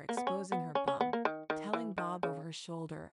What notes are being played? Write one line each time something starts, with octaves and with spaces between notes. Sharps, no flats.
A#3
B3
C#4
B3
C#4
C#4
B3
A#3
D#3
D#3
E3
D#3
C#3